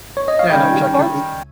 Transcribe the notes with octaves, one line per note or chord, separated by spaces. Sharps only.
C#5
D#5
F5
D#3 G3 C#4 G5